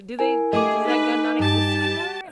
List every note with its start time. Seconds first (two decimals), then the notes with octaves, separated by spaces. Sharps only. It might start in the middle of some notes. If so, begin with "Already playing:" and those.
0.19 E4 A#4 G#5
0.53 A3 D4 G4 G#4 D#5 G#5 D6
0.86 D#4 B4
1.39 G2 G4 A5